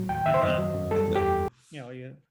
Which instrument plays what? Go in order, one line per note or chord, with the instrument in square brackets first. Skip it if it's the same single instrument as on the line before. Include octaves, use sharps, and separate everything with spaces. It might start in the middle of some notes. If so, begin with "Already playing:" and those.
Already playing: [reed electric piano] A2 F#3
D#2 G5
D#2 E5
C5
F#2 D#5
F#3
F#2
G3 A4
E2
G4